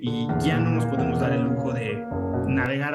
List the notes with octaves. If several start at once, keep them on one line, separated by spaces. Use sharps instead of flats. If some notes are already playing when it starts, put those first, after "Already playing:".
D3
E2
A#2
A#3
E2
C#3
A#3
A#3
A#3
F#1
B2